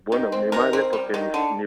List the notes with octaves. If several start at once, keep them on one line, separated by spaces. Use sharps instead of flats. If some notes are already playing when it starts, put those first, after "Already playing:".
D#3
C4
D#3 A#4
C4
G3
D#3
D3